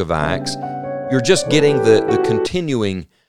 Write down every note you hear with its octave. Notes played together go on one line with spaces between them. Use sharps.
C#3 G3 B3 D4 E5
G5
F#5
C#5
C#5
D5
C#5
E3 A3 C#4 B4
A4
G4
E4
F#4
A4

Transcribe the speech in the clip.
of Acts, you're just getting the, the continuing